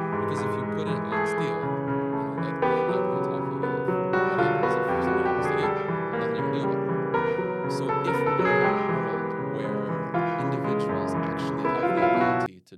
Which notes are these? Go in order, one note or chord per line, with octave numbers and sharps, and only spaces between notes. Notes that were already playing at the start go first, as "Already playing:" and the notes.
Already playing: E3 G#3 G4
G#2
G#2
G#3
E3
A3 G#4
E3
C#3
C#3
A3
E3
B3 G4
F#3
C#3
C#3
B3
F#3
G3 F#4
D3 F4
B3 F#4
F2 G4
F#4
G3
G4
D3
G#4
G3 A4
E3
A#3
C#3
G3
E3
B3 A#4
F#3
C#3
C#3 A4
A#4
B3
A4
F#3
G#4
G#3 G4
E3
B3
C#3
G#3
E3
E3 F4
C#3
G#3
F#2
E3
C#3
B3 E4
F4
F#3
E4
F4
B2
F#4